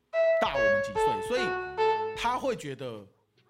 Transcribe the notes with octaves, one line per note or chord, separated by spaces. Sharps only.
E5
C#5
A4
F#4
A4